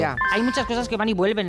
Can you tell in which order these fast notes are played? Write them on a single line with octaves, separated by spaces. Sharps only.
A6 C6 G6